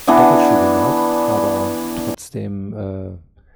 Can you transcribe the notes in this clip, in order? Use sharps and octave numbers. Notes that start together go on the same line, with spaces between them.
E3 B3 D4